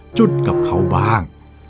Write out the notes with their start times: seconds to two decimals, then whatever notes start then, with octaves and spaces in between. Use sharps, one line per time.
0.14 C#3 F4
0.44 D#3
0.74 C#3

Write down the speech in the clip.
จุดกับเขาบ้าง